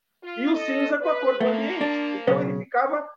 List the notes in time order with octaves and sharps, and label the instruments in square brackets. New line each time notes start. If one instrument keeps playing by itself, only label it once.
[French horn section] F4
A4 D#5
B4
[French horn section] F3 A#3 [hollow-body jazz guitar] A3
[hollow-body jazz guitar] D4
B1 C#3 C#4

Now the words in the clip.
E o cinza com a cor do ambiente. Então, ele ficava